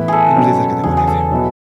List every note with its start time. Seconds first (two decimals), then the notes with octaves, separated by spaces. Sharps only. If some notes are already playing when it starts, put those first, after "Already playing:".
Already playing: A2 E3 B3 E4 B4
0.08 G#4 A4
0.36 B2 F#3 C#4
0.83 E2 C#3 F#3 G#4
0.97 G#4
1.07 A4
1.31 B2 F#3 B3 E4